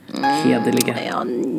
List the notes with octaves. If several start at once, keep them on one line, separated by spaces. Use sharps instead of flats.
G#5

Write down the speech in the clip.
hederliga Ja,